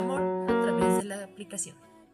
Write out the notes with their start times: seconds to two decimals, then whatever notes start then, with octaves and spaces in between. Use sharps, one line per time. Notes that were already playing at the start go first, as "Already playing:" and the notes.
Already playing: F#3
0.17 F#3
0.48 A#3
0.81 F#3